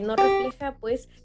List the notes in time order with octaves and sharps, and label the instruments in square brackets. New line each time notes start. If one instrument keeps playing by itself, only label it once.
[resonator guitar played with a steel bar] G4